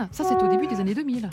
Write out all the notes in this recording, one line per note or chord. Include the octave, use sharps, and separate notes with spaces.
F#4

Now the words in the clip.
Ça c'est au début des années 2000.